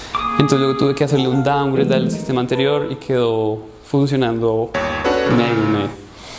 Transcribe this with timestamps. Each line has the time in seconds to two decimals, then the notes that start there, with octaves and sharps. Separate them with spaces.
0.15 A#3 G#4 D6 D#6
1.15 F#4 G#4 A4
1.31 A4 F5 F#5
1.56 F6
1.75 E3 F#3 G#3 A3 B3
2.13 D#3 D#4
2.53 B4 A5
4.74 G1 D#2 C#5
5.04 C#4 D4 F#4 A4 B4 C#5
5.26 A#2 C#3